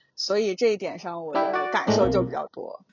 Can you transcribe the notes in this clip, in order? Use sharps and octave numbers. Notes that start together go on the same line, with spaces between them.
G3 D4 E4 G4 G5
F#4 D5
A2 G#3 A3 C4 D4 D#4
B1 C3 A#3